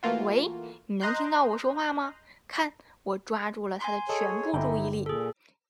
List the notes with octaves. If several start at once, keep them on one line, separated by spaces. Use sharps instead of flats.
E3 A3 A#3 F4 F#4
D#5 A#5 C6 F#6 G6
G#5 C6
G#4 A4 C#5 D#5 A5
G1 D3 D#4 E4 G5
A#2 G#4 A4